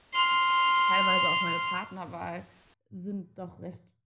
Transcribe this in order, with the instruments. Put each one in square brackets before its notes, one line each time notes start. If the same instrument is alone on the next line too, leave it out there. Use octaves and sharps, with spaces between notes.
[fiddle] C6 F6